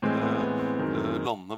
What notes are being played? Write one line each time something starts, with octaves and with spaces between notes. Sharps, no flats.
A2 E3 G#3 C4
B3
B3
C4
F#2 D#3 G#3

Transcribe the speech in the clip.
Eh, eh, landene